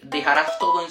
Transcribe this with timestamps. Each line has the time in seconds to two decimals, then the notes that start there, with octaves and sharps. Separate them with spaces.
0.12 C4
0.35 D#5
0.48 E5
0.60 B5